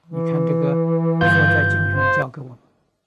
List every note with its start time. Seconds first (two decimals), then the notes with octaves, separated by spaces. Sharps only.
0.06 E3
1.21 G1 F4 G6
1.94 C5